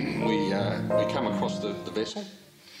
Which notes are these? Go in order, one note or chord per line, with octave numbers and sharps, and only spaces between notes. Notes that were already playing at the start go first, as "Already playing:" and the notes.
Already playing: D2 D3 F3
A#4 D5
A#1 A2 F3
C5 D#5
G1 G2 F3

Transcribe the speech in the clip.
we uh, we come across the, the vessel,